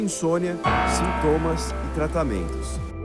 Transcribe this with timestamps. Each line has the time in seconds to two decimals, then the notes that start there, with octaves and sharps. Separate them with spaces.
0.64 B1 A#2 A#3 F#5 C#6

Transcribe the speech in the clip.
insônia, sintomas e tratamentos.